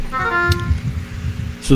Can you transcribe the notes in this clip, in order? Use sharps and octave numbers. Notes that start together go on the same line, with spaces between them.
C4
F#4
A#4
F4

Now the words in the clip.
So